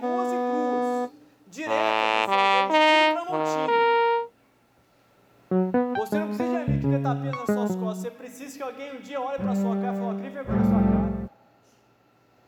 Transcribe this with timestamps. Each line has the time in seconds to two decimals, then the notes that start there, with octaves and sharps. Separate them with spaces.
0.02 B3
1.68 A2
2.28 G3
2.70 D#4
3.31 D#3
3.68 A#4
5.51 F#3
5.74 B3
5.95 G5
6.12 G#3
6.40 B3
6.68 C#2
6.84 C#3
7.33 C#6
7.48 G#3
7.69 F#3
9.41 G3
10.47 C2 A2 F3 G3 A3